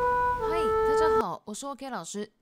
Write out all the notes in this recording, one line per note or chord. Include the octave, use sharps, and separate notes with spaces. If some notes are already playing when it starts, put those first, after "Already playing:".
Already playing: B4
A4